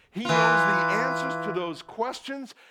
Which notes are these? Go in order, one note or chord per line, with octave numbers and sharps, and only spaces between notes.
E3 F4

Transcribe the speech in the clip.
He knows the answers to those questions.